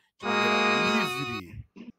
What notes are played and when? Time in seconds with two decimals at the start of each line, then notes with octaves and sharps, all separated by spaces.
0.25 G#3 A#3 F#4 D#6